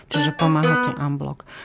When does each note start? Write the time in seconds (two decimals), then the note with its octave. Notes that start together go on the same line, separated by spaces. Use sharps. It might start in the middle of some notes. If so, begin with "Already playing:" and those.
0.14 D4
0.39 C#4
0.63 B3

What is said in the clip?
Čiže pomáhate unblock.